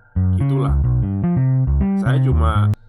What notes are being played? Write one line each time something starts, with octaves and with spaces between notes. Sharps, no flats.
F#2
C#3
C#2
B1
G2
F3
C3
C#2
G3
C3
D#2
G#2